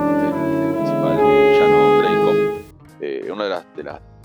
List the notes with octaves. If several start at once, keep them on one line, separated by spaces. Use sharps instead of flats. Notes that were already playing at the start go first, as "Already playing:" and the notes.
Already playing: F#2 E3 G#3 C#4 D4
F#2 D3 A3 C#4 E4
E2 D3 G#3 C#4 E4
D2 D3 A3 C#4 G#4
D2 D3 G#3 B3
G#1 G#2 E3 A3 G#4